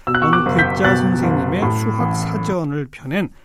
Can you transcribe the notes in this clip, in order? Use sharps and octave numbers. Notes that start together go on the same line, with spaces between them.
B2 E6
F#6
C#6 E6
D6 F#6
F#1
G6 B6
B2 F#6 A6
F#1
A2
A1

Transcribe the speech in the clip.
어느 괴짜 선생님의 수학 사전을 펴낸